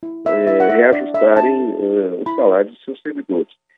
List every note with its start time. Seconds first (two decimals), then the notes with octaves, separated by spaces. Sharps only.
0.03 E4
0.25 A4 E5
0.47 E4 E5
0.60 F#5
0.70 A4 E5
0.92 D4 D5
1.14 A4 E5
1.36 D4 A5
1.58 A4
1.81 E4
2.03 B4
2.26 E4 B5